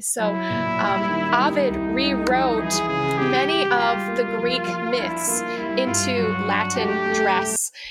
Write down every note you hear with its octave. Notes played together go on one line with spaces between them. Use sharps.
F#3 E4
A#2
G3
D#3
G3 D#4
C2
G#3
F3
E3 G#4
C#3 G#4
G#3 G4
G#3 G4
G3 F4
A#3
F3
F3
D4 E4
A#3 F4
G3 E4
G2 F4
F#3 F#4
D4
A3 G4
A3
A3